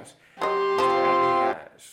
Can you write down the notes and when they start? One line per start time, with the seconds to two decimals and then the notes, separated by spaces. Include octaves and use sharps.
0.42 F#3 G4 D#5 C6
0.78 F3 C4 F4 C5